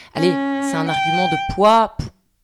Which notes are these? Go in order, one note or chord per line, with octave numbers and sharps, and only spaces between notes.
C#4
G5